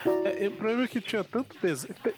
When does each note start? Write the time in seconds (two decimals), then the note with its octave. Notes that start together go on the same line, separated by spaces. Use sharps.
0.06 E4 F#4 D5 A#5